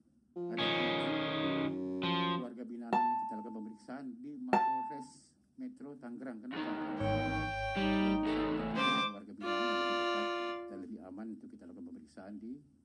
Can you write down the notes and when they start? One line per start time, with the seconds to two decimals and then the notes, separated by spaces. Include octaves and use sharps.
0.36 F3
0.59 D#3 C#4
1.43 F#2
2.03 F3
2.93 A5
4.53 A5
6.53 E2 D#3
7.00 G#1 C#5 G5 C#6
7.76 G3 D#4
8.25 E2 A3
8.75 D#2 C#3 C5 D6
9.42 F4 D5